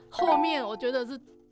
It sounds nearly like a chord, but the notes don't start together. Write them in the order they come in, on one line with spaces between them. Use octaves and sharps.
F5 F4 G5 A5